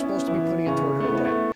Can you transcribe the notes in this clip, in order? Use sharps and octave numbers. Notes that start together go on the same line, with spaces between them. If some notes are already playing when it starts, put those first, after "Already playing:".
Already playing: B3 C#4 E4
E3 E4
C#3 C#4
A3
B3 E4
B3
A3